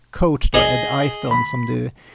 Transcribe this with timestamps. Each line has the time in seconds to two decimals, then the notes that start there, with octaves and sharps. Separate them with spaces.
0.54 G#4 D#5
1.31 B5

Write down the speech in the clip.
coach då Ed Eyestone som du